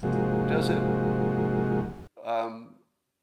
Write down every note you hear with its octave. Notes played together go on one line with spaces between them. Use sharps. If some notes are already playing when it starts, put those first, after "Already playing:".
G#2 C3 F3 G#3 A#3 F#4